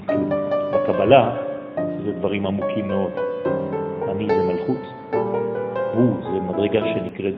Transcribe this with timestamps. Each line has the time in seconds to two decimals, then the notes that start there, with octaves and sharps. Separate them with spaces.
0.09 G2 D3 G3 D#5
0.31 D5
0.51 D5
0.73 C#5
0.93 C5
1.35 C#5
1.77 G2 D3 F3 D#5
2.62 C#5
2.89 C5
3.17 B4
3.45 F#2 D#3 G3 C5
3.73 A4
4.01 A#4
4.29 A4
5.13 A#2 G3 A4
5.34 A#4
5.55 B4
5.76 C5
5.97 C5
6.25 G#4
6.53 E4
6.81 A#2 F3 A3 E4